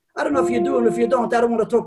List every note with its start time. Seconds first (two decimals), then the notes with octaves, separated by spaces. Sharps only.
0.32 F4
0.52 F4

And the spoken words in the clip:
I don't know if you do, and if you don't, I don't want to talk